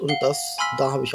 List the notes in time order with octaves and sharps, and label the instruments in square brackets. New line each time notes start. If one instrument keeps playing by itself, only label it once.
[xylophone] F5 F#5 G7
G#5 B5 C6 E6 F6 B6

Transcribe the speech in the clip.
und das, da habe ich